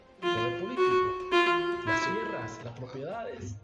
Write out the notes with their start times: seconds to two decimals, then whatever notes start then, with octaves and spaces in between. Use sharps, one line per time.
0.23 F4
0.77 F#4
1.32 F4
1.87 E4